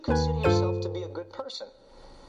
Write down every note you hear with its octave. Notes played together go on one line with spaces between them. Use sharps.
D#2 D#3 B4 G#5
G2 F4 A4 C5 D#7